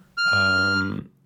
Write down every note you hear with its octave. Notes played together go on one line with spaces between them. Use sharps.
F6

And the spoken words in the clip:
Euh,